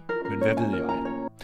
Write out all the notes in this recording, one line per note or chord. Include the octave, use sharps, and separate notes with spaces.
F4 A#4
C#4
A#4
A#3
C#4 C#5
F4 G#5
A#4
A#5
C#5